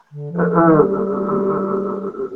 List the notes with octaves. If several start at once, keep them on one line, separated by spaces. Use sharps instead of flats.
D3
F3
F3
G3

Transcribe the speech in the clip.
euh,